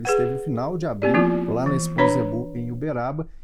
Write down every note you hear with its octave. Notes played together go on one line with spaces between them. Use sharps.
G#4 B4 F#5
A#3 C4 G4 D5
F3 B3 C4 E4 F4
E3
D4 B4 C#5 A#5 B5